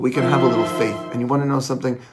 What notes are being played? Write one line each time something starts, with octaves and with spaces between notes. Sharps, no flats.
D#3 F3 E5 C6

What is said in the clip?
we can have a little faith. And you want to know something?